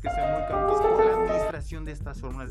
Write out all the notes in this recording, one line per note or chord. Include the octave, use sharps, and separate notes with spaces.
F5
D#5
G4
G#4
A4
A4
D#5